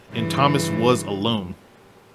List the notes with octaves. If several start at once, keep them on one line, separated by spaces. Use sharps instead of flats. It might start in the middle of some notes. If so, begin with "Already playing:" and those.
G2 C#3 E3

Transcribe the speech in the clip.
and Thomas Was Alone.